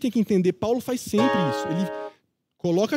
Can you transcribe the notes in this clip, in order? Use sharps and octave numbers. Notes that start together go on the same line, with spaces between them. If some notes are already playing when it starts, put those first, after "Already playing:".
C#4 D#4 G#4